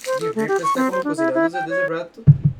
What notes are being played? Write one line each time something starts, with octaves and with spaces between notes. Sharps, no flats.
C5
A4
A3
G4
C#6
C4
C5
D4
E4
E4
G5
C#5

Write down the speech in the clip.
y Rip está como cocinándose desde ese rato,